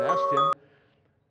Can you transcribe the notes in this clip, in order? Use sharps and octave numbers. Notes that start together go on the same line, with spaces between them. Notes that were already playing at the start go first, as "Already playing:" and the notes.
Already playing: G4 A#4 C#5
C#6
D#6